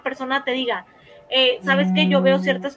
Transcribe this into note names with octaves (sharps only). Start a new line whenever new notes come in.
F#3